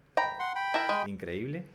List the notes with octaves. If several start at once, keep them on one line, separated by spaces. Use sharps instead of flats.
G5 A#5 B5
F#5 C6
G5 B5
E4 A#4 E5
G#3